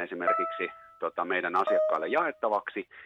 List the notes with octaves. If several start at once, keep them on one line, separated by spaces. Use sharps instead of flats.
E5
D#5